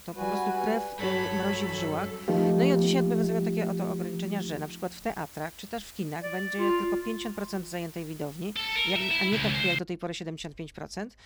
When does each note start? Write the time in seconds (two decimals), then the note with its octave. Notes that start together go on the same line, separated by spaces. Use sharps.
0.16 G3 F#4 B4 G#5
0.99 G2 F#3 A4 C#5 B5
2.28 F3 A3 D#4 F4 G4
6.23 D5
6.58 F4
8.57 A4
8.76 A#4
8.96 E5
9.11 E4
9.32 C#2
9.55 C5